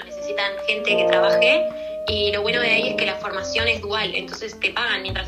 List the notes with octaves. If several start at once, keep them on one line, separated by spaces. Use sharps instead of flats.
D5
A#2 F3 A#3 D#5
D#5
D#2 D3 G#3
D5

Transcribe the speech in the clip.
necesitan gente que trabaje y lo bueno de ahí es que la formación es dual, entonces te pagan mientras